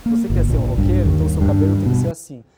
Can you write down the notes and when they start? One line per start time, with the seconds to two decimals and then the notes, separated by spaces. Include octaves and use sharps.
0.06 A#3
0.30 G1
0.50 A#1
0.78 G2
1.05 D#2
1.41 G2
1.86 B2